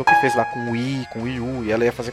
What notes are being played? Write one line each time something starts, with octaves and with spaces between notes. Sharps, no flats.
G#5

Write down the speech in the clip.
o que fez lá com o Wii, com o Wii U, e ela ia fazer